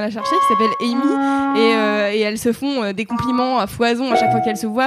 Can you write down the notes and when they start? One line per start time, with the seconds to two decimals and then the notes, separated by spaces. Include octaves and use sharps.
0.21 C#5 C6
0.90 C#4
3.10 A#3
4.10 E4 A#4 F#5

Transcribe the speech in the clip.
la chercher qui s'appelle Amy et, euh, et elles se font euh, des compliments à foison à chaque fois qu'elles se voient.